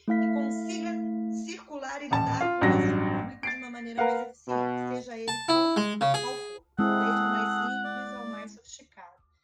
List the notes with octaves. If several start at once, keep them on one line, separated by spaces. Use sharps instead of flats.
A3 E4 F5 B6
D#1 A1 A5
F4 F5
A1 G2 F#3 A#6
A6 C7 D7
A#4 B4 F5 F#5
B2
A5
E4
G#3
C#3
G#4
G#3 C4 E4 G#4 A4 F#5
D5